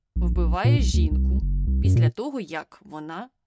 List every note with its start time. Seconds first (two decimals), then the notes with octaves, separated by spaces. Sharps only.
0.16 A#1
0.35 A#1
0.64 A#2
0.79 B1
0.94 D2
1.11 C2
1.42 F#1
1.67 C2
1.84 F#2
1.96 A#2